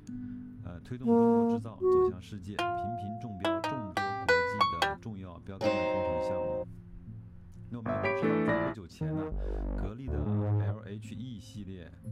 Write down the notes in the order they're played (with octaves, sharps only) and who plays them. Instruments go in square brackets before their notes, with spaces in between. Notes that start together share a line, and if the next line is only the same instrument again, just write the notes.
[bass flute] A#3
F#4
[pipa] F4
E4
D#4
G4
B4
C#6
G3
[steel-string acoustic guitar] F#3 C4 D#4 C5
[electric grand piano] G1 E5
G4 C#5 B5 B6 D7
E3 A3 D4 A4
A#1 E4 D5 A#6
[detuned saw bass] D#3
G1
D2
G#2